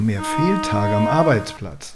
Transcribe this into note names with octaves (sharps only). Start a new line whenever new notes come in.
D#4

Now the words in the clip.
mehr Fehltage am Arbeitsplatz